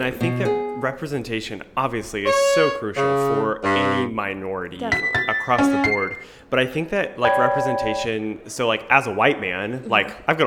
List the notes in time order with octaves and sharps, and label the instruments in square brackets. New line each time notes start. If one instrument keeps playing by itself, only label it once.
[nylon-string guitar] B2
G#4
[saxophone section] C#5
C#3
G2
[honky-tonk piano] B6
A6
C#4
C7
[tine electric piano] C#5 D5 G5 B5 G#6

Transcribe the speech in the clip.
And I think that representation obviously is so crucial for any minority Definitely. across the board. But I think that like representation, so like as a white man, like I've got